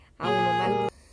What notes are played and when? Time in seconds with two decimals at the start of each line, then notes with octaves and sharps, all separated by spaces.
0.23 A#2 G#4
0.63 G3 A#3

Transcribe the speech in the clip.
a uno mal.